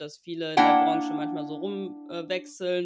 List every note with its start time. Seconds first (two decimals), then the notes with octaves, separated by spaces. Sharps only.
0.57 A#3 D4 E4 F#5 G5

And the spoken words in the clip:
dass viele in der Branche manchmal so rumwechseln,